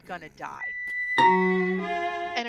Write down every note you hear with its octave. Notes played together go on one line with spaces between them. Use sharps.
B6
F#3 F#4 A#5
F4 G#4